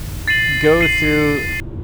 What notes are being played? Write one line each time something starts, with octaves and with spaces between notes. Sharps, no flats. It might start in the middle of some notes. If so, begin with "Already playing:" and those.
A6 C7 D#7 F#7
A6 C7 D#7 F#7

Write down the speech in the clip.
go through